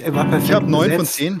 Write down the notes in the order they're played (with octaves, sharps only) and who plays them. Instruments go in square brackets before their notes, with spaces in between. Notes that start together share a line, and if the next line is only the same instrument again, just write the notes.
[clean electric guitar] G2 A#2 C#3 E3 F#3 D4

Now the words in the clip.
Er war perfekt. Ich habe neun von zehn.